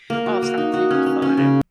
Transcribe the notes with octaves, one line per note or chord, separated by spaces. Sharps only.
A#3
F#4
A#3
D#4
F#4
C#4
C#4
C#4
C#3